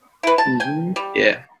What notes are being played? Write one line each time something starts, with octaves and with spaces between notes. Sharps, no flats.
E4 B4
A5
G5 G#5
G3